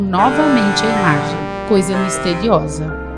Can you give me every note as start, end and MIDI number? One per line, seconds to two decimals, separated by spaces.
0.18 1.48 50
0.18 2.28 55
1.92 2.53 48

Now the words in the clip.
novamente a imagem. Coisa misteriosa.